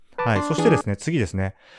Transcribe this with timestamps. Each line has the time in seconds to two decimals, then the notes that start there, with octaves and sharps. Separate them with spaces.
0.18 B4 A5 D6
0.36 D4 C6
0.58 E3 D4 G#4 G#5